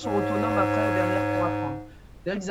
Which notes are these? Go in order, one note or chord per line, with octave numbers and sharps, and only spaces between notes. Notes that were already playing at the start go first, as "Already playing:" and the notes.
G#2 C#5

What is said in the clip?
sont autonomes après derrière pour apprendre. C'est-à-dire qu'ils